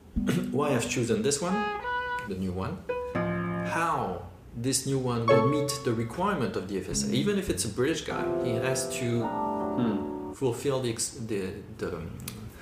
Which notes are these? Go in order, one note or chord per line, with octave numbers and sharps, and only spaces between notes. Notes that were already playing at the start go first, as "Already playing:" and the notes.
G3 B3
G#4
B4
B4
A1 F3
C3 A4 C#5 C#6
C#2 C#3
F#2
C3 E3 F3 B3
A2 G3 D4 A#5
F#3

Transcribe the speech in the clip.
why I've chosen this one, the new one, how this new one will meet the requirement of the FSA. Even if it's a British guy, he has to fulfill the, ex- the, the,